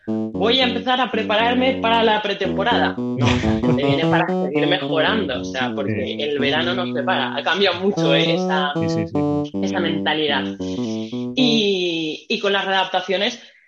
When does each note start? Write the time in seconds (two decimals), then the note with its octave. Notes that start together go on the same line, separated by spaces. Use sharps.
0.08 A2
0.34 F#2
0.61 F#2
1.13 G2
1.39 F#2
2.44 E2
2.71 F#2
2.97 B2
3.23 B2
3.43 A2
3.63 B2
3.83 C#3
4.02 E3
4.28 F#3
4.55 D3
4.81 C#3
4.89 D3
4.95 C#3
5.07 F#2
5.34 F#2
5.60 B2
5.70 A2
5.79 G2
5.88 A2
6.39 B2
6.47 C#3
6.55 B2
7.97 E3
8.26 E3
8.35 F#3
8.75 E3
9.15 D3
9.54 G2
10.28 A2
10.33 G2
10.60 F#2
10.78 B2
10.86 A2
11.12 B2
11.38 D3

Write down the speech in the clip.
voy a empezar a prepararme para la pretemporada. No, la gente viene para seguir mejorando, o sea, porque el verano nos prepara. Ha cambiado mucho eh, esa, esa mentalidad. Y, con las readaptaciones,